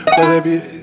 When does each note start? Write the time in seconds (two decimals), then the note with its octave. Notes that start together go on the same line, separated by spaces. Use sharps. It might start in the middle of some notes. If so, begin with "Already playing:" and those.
0.07 D#5
0.12 F#5
0.17 G#5
0.22 E4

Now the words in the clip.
But have you,